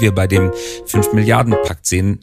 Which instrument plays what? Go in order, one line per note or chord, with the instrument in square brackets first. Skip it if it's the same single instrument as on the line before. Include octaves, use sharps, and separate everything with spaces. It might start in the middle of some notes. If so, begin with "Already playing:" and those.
Already playing: [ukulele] C5
F4 A#4
F4 G#4
F4 G#4 C#5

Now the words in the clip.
wir bei dem 5 Milliarden Pakt sehen.